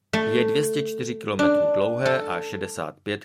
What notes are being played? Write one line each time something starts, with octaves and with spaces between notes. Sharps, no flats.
A3
D4
A4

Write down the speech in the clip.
Je 204 km dlouhé a 65